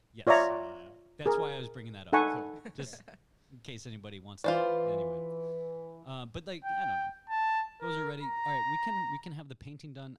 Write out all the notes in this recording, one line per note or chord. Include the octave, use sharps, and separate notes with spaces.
F4 C#5 D5 E5 A#5
G#4 A#4
D#4 A4 F#5 G#5 B5 C#6
E3 F4 C5 D5
G5
A5
A#4
A#5